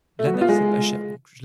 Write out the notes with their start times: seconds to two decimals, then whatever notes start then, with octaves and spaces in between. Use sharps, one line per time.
0.19 A3
0.26 F#4
0.34 B3
0.41 F4
0.49 G#3